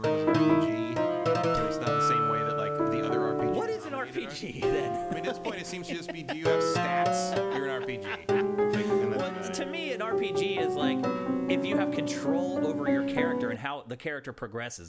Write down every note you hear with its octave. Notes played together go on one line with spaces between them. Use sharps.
D#3 D#4
E4
D#3
E4
F3 D#4
E3
F3
E3
D#3
D3
E4
F#4
F#4
F3 G4
E3 G#4
F3
F#3
G3
G#3 G4
G#4
G#3
G4
F#3
G4
G4
F#4
C4
F#3 B3
C4
C#4
D4
D4
C#4
D4
C#4
B3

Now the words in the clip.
Ring was an RPG, at least not in the same way that like the other RPG. What is an nominated are. RPG then? I mean, at this point, it seems to just be: Do you have stats? You're an RPG. Like, and that's well, to it. me, an RPG is like if you have control over your character and how the character progresses.